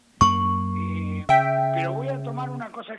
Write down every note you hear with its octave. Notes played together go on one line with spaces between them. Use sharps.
F#2 A#3 C#6
C#3 E5 G5